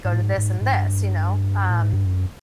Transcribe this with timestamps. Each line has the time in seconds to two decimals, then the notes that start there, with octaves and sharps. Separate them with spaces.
0.05 G#2
0.13 A2
0.20 G#2
0.38 G#2
0.61 G#2
0.72 G2
1.70 A2
1.81 G#2
1.93 G2
2.06 F#2